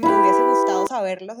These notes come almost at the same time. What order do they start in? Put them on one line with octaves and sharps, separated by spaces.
E4 B4 G4